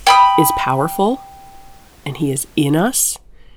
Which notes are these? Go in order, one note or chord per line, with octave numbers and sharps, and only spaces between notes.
G5 B5 D#6